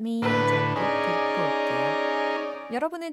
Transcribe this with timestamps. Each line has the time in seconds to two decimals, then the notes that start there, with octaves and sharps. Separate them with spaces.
0.22 A2 D3 B4
0.76 C#4 D#4 G#4 D5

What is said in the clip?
Me 전곡 듣고 올게요. 여러분은